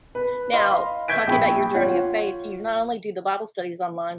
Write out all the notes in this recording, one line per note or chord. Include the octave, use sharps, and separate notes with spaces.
B4
D#5 F5 B5 C6
E5 C#6 G6 G#6 B6 D7
A#1 G5 B5 C#6
F4 C#5 F#5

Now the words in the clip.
Now, talking about your journey of faith, you not only do the Bible studies online,